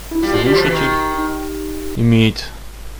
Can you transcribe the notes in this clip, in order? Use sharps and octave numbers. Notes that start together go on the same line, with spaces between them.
E4
G3 F4
G#3 F#4
G3 G4
F3
E3
D#3
D#4